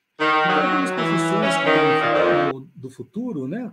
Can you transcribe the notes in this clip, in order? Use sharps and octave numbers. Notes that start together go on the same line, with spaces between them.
D#3
F#3
E3
C#4
D#3
A#2
F2